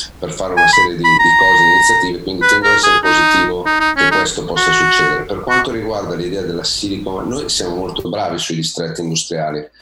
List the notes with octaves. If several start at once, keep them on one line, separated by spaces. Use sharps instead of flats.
G#5
B5
B5
A#5
B4
A#4
G#4
D#4
D#4
D#4
C#4
D#4
F#4
F#4